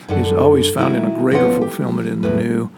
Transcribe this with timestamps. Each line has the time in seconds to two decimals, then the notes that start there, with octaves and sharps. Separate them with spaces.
0.08 F#2 D3 D4 A4 F#5
0.77 D#3 E4 F#4
1.31 D2 F3 B3 C#4 F4 F#5
1.61 G4
2.23 E2 A2 B4